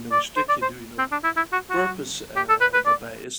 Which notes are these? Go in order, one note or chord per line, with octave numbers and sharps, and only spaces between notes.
D5
C5
D5
C5
C4
D4
E4
E4
F#4
F#4
G4
A4
B4
B4
D5